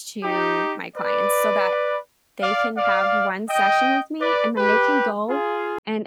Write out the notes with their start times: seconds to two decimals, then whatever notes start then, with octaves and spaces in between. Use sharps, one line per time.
0.23 D#4 G4
0.96 B4 D5
2.40 D5 F5
2.76 D5 F5
3.48 D#5 G5
4.20 B4 D5
4.56 G4 B4
5.28 F4 G#4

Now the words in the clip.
to my clients so that they can have one session with me and then they can go and